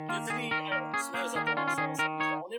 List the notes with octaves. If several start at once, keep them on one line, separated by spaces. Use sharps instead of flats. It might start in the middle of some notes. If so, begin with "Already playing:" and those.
Already playing: D#3
A#3 F4
D#3 G#4
D#3 A#4
A#3 A#4
C#4 G#4
A#3 G#4
D#3 G#4
A#4
C#4 F4
F4
D#3 G#4
D#3 A#4
D#4 C#5